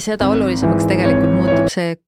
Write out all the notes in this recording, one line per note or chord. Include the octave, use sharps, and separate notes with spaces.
G#1
G#2 E3
G#1 C#5
E3 C#5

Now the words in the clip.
seda olulisemaks tegelikult muutub see,